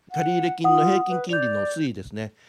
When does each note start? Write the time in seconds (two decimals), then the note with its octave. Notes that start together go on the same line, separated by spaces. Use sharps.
0.11 F#5
0.64 F4 F#5 D#6
1.09 B4
1.29 D5 G6 F7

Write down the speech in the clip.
借入金の平均金利の推移ですね、